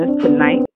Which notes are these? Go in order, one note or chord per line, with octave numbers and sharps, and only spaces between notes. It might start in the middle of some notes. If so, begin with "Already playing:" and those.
C4
D4
B3
C4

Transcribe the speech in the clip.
us tonight